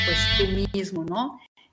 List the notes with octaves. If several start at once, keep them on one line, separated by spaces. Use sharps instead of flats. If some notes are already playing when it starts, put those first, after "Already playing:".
Already playing: F#2 A3
G1
G1
G1